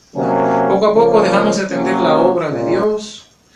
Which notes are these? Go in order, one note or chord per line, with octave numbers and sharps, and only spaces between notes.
C3 F#3 A#3 C#4
C#3 F3 A#3
C3 F#3 A#3 C#4
A#2 G#3 C#4 F4